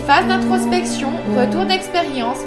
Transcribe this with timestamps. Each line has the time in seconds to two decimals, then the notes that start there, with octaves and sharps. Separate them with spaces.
0.19 A#3
1.24 G#3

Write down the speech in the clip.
phases d'introspection, retours d'expérience